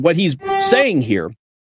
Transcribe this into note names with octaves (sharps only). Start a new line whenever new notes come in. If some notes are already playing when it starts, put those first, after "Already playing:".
G4